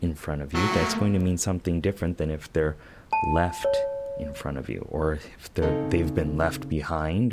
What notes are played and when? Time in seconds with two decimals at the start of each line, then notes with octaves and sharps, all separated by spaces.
0.55 F#3 E4 A4
0.72 A3 A#3
3.13 A5
3.64 C#5
5.62 C#3 C4 D#4 A4